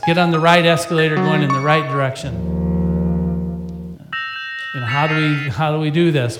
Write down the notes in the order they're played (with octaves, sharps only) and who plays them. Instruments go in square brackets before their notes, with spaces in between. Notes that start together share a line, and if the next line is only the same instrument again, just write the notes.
[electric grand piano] G#5
D#6
A6
F#3
C#6
[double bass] D#2 F3
[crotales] E6 G6 A#6 E7 F7
G6 E7
A6 B6 C#7 F7
F6 G6 A6 C7 D#7